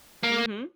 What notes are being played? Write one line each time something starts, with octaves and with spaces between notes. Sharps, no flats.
A#3